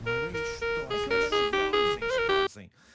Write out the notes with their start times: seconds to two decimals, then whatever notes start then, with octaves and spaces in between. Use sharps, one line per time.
0.06 A#4
0.34 A#4
0.62 A#4
0.90 G#4
1.10 A#4
1.32 G#4
1.53 G4
1.73 G#4
2.01 A#4
2.10 C5
2.19 A#4
2.29 G4